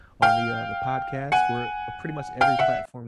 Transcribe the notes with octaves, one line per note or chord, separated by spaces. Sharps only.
F5 G5
F#5 G#5
F5 G5
E5 F#5